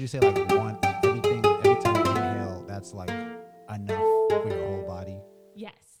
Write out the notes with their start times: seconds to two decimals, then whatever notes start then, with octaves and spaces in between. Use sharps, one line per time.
0.22 G4
0.36 G4
0.49 G4
0.83 G4
1.03 G4
1.24 G#4
1.44 G#4
1.64 G4
1.85 F4
1.95 E4
2.05 C4
2.15 B3
3.08 A#3
3.89 A3
4.30 G#3
4.50 G3